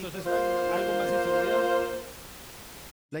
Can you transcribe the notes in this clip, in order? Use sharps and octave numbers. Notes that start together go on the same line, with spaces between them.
A#3 F4 C5